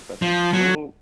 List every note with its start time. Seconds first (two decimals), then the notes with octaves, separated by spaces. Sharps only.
0.22 F3
0.53 F#3